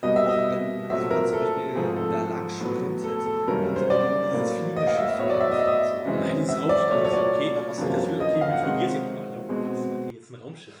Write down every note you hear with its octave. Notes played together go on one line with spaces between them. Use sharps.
B2 G3 A#3 D#5
E5
D#5
A#2 F#3 A3 C4 E5
A#4
A4
G#2 F3 A3 C4 G#4
A4
A2 F#3 B3
A4
A4
F#2 D#3 G3 A#3 A#4
C5
D5
A2 F#3 A#3
D#5
F5
E5
E5
A2 F#3 B3 C#5
D5
E5
D#5
E5
D#5
F#2 C#3 E3 G#3 C4
E5
D5
A#2 F#3 A3 C#5
C#5
D5
F#2 D3 F3 A#3
D#5
F5
F#5
C3 D#3 G#3 C4 F#5
B2 G#3 C4